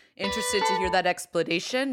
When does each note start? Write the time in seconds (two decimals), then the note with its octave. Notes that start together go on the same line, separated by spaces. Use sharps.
0.24 B4 D5
0.61 A4 B5 D6